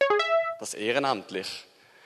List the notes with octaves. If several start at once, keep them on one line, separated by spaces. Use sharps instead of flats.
C#5
G#4
E5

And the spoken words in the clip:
das ehrenamtlich